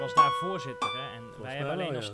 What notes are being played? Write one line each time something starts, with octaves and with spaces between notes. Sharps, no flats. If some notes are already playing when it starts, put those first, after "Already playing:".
Already playing: B4
C#6
D6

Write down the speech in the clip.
was daar voorzitter, hè? En wij hebben alleen wel, als ja.